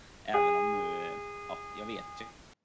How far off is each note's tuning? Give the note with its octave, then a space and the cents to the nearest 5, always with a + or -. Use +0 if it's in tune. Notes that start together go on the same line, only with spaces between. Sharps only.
G#4 -30